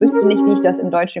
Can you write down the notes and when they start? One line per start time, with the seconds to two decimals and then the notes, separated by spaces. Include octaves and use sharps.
0.01 C#4
0.12 A#4
0.22 G4
0.33 C#4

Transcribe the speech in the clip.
wüsste nicht, wie ich das im Deutschen